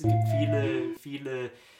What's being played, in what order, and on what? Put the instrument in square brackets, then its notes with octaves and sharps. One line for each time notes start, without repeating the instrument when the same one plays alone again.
[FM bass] A2 [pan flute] F5
[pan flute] E5
E5
E4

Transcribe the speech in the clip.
Es gibt viele, viele